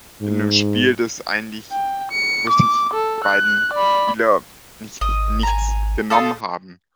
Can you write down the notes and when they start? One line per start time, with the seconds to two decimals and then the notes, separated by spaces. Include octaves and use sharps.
0.21 G#2
1.72 G5
2.12 C#7
2.50 D6
2.94 A4
3.25 F#6
3.74 D5 B5
5.01 G#1 D#5 D#6
5.43 G#5 A#5
6.10 D#4 F4 A4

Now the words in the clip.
in einem Spiel, das eigentlich, wo sich beiden Spieler nicht, nichts genommen haben.